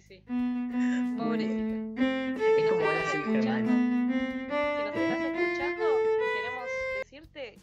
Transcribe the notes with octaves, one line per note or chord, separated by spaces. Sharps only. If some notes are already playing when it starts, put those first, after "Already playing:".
B3
B3
A3
C4
A4
G4
A3
B3
C4
D4
E4
F4
A4
B4
C5